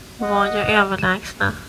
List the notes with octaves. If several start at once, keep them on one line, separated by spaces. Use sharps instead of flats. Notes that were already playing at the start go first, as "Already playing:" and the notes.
D#5 F#5